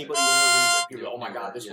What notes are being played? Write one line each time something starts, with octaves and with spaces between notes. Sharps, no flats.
F5 C6